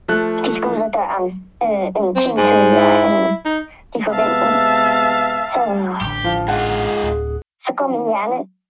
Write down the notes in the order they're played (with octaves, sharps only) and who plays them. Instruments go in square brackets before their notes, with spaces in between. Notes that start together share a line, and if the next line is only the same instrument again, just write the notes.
[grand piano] F3 A3 F#6
[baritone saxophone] C4
[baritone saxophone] G#2 [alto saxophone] G#4
[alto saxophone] E4
[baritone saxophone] D#4
[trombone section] C3 G#3 B3 [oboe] E5 [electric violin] F5 A5
[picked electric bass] A1 D3 [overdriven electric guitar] G4
[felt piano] F3 [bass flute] F5
[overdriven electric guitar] G#2 F4 [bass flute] G#4 [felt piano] F#5
[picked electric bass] D1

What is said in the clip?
de skal ud af døren øh, en time tidligere, end de forventede, så, så går min hjerne